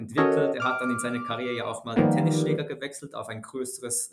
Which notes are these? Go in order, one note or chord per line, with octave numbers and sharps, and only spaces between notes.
C#4 F#4 A4 A#4 C#5 D#5
D6 F6
D#3 F3 G3 A#3 B3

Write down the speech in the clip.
entwickelt. Er hat dann in seiner Karriere ja auch mal den Tennisschläger gewechselt auf ein größeres